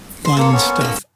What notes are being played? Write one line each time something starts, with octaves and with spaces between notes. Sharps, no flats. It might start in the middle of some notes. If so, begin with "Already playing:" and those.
C5
A#3 A4 C#5
B3 C#4
A3 A#3